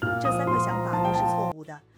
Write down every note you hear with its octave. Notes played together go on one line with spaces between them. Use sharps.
A#2 F6
F3 D#6
A#2 C6
F3 A#5
F3 A5
G5
F3 A5